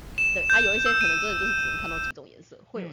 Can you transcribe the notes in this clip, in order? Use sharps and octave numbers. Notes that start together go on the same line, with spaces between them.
E7
G6
E6
D#7